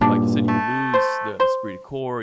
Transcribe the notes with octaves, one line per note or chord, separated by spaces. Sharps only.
G2 A#2 D4
A3
C5
C5